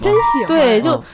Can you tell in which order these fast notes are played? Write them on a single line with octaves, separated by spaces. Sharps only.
D6 B5 A#5